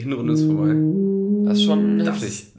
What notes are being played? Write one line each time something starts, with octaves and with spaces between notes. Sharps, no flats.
D#3
D#3
G3
G#3